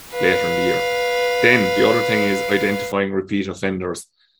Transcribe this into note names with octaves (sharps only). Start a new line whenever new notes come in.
B4 F5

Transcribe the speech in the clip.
later in the year. Then the other thing is identifying repeat offenders.